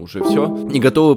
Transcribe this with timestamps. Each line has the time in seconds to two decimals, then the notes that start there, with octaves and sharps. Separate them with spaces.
0.21 G4
0.25 E4
0.29 G#3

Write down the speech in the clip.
уже все, не готовы